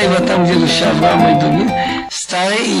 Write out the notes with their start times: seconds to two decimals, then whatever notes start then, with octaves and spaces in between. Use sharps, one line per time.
0.01 F3 C5
0.18 B3 E4
0.35 F3
0.52 B3 E4
0.68 E3 E5
0.84 A3 E4
1.01 E3 F5
1.11 G5
1.18 A3 E4 F5
1.34 F3
1.51 C4 E4
1.68 F3 G5
1.85 C4 E4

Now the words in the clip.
его там, где душа Авраама и другие, старые